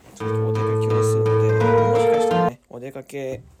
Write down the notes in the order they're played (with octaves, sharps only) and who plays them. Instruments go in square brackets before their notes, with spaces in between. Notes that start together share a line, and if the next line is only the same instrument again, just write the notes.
[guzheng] A2
A2
A2
A2
C5
A#3 B4
A#4
A#3 A4
A4
F3 F4